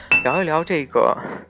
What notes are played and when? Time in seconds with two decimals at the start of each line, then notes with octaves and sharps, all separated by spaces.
0.12 E7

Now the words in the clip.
聊一聊这个